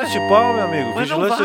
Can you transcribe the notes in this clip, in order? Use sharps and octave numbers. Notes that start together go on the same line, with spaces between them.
G2 A#5